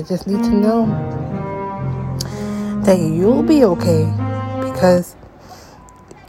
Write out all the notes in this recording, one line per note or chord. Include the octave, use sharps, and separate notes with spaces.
A#3
G1 F2 C3 D#3
G3
F1 F2 C3
G#3
C2 A#2
A#3
G#1 G#2 A#3
C4
F2 C3